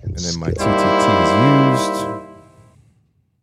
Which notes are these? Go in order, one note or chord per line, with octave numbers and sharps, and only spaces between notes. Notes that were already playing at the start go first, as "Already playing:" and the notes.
G3 A#3 D#4 E4 C5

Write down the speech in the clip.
In and then my skill. TTT is used.